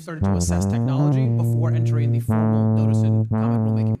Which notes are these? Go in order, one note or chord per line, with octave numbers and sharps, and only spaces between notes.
G2
F2
F2
G2
A#2
C3
D3
C3
A#2
A2
A2
A#2
A2